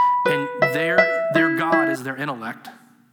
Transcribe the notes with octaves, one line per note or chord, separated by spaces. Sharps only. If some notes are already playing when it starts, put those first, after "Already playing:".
Already playing: B5
B4
E5
E5
E4
E4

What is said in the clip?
And their, their God is their intellect.